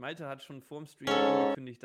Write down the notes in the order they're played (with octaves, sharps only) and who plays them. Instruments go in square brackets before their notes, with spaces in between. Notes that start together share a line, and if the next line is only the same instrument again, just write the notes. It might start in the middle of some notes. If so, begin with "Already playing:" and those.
[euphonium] G#2 [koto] C#4 A4